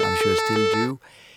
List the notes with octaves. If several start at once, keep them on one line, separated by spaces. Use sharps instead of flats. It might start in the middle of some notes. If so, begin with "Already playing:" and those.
Already playing: A4